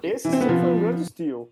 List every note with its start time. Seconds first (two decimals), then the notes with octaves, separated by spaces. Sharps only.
0.25 E3
0.33 C4
0.41 B3
0.49 F3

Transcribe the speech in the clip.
Esse sim foi um grande steal.